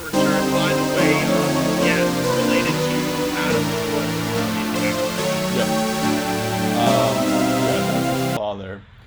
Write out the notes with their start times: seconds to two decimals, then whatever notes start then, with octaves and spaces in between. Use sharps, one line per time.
0.13 D3 G3 C4 D#4 C5
0.55 C5
0.97 D3 F3 A3 C4 D#4 C#5
1.39 C#5
1.81 C3 F3 A#3 D4 C5
2.24 B4
2.65 D#3 F#3 B3 D4
3.49 A2 E3 A3 D4 A#4
4.33 A2 F3 A3 D4
4.75 C5
5.18 D#3 F#3 A3 C#5
5.59 G5
6.02 A2 F#3 A3 D4
6.86 B2 G3 C4 D#4 E5
7.28 F5
7.70 C3 E3 G3 C4 F5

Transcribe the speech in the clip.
return. By the way, um, yeah, related to Adam Foote, formerly of the Avalanche. Yep. Um, yeah, that's his father.